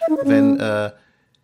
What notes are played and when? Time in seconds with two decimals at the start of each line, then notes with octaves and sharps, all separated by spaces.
0.01 E5
0.09 D#4
0.17 C#5
0.25 C#4